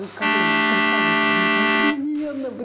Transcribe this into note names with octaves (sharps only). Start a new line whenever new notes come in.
A3 D4 G4